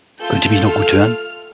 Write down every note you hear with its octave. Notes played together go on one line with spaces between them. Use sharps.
A3 F4 A4 G6
F6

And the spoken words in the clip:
Könnt ihr mich noch gut hören?